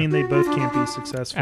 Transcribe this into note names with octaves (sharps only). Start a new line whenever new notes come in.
F#4
F4
D4
D4
D4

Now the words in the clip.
mean they both can't be successful.